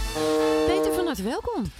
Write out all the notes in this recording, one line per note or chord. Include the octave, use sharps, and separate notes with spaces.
D#3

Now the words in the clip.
Peter, van harte welkom.